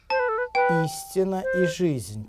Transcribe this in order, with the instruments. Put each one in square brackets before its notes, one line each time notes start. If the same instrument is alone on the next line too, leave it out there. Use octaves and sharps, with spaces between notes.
[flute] C5 [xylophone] A5
[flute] B4
A4
B4
[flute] B4 [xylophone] G5
[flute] C5